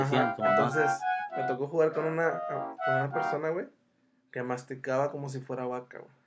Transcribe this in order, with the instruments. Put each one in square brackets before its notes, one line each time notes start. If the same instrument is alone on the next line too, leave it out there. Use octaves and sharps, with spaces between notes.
[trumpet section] C4 E4 G4 F5 G5
E5 F#5
A#3 C#4 F4 F5 G5
F#5 G#5
G3 C4 F4 E5 F#5
G#3 C#4 F4 D5 E5
D#5 F5
A#3 C#4 E4 G4
E5 F#5
G3 A#3 D#4 F#4 F5 G5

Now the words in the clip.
decían a su mamá. Entonces, me tocó jugar con una, con una persona, güey, que masticaba como si fuera vaca, güey.